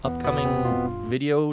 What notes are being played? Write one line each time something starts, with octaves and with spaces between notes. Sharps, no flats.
E2 B3
B2 B3
B3
B2 C4
B2 F4
G2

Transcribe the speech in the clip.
upcoming video